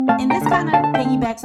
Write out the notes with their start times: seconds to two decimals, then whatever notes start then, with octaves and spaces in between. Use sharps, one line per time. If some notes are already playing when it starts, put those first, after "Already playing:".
Already playing: C4
0.09 A3 F5 A5
0.30 G5 A#5
0.41 D3 A#5
0.51 F5 A5
0.73 D3 F5 A5
0.84 A5
0.94 E5 G5
1.05 C4